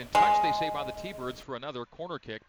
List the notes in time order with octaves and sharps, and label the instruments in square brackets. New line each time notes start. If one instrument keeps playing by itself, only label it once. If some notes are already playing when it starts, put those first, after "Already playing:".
[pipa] G#3